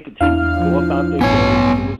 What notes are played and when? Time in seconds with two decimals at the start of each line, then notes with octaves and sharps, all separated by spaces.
0.21 E2 D4 E4 F5 F6
0.55 F3
1.21 A1 G2 B3 C#5 G#5